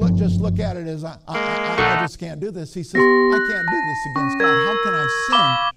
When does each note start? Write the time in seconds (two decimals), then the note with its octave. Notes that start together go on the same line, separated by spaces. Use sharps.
0.01 F#1 G2 F3
1.35 G#3 A#3
1.78 B1 D3 A3 D#4 A4 F#5 C#6
2.95 B3 G4 C6 A#6
3.33 F#6
3.68 A5
4.16 C#4 C#6
4.40 A#4 E6 G#6
5.32 F5 B5 D6 G7